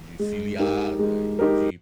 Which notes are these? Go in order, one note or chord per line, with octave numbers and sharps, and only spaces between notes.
G#3
D#4 G4 A#4
G#3
D#4 G4 A#4